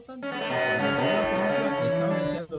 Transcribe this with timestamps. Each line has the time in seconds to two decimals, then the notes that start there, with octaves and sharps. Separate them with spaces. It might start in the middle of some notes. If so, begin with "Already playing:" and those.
0.23 C#4
0.32 B3
0.41 A3
0.50 B2 B3
0.79 C#3 C#4
0.98 B2 B3
1.16 A2 A3
1.35 B2 B3
1.49 C#3 C#4
1.63 C#3 C#4
1.77 E3 E4
1.92 E3 E4
2.10 D3 D4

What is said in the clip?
tanto que cuando acabó la película estaba deseando